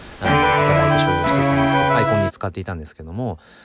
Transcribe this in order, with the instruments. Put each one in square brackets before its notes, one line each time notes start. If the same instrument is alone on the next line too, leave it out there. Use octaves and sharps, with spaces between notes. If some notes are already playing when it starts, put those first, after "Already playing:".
[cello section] D3 [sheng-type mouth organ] G5
[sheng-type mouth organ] B4
E5
E4
G5
B4
[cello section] C#3 [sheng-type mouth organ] E5
[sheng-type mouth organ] E4
G5
B4
E5
E4